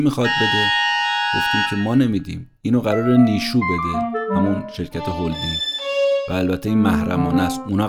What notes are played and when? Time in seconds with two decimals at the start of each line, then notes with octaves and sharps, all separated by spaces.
0.24 G#5 A#5 E6 F#6 G#6 A#6
2.91 E5
3.15 A#3
3.61 C6
3.78 D6
3.93 A#3
4.14 A4
4.29 G3
4.43 G#3
4.95 D4
5.33 A6
5.80 C#5
6.66 A3
7.14 D3
7.31 C4